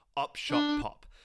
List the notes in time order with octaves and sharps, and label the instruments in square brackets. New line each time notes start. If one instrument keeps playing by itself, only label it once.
[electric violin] D4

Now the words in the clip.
op shop pop.